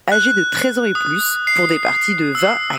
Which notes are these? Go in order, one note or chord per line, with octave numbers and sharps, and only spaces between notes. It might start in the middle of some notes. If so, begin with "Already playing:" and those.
F#6
D#6
C7
E6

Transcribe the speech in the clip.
âgées de 13 ans et plus, pour des parties de 20 à